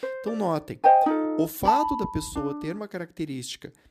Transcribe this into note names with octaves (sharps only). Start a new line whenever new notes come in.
C5
D5
C5 D#5 G5 G#5
D#4 F4 A4
A5 B5
D4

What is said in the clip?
Então, notem, o fato da pessoa ter uma característica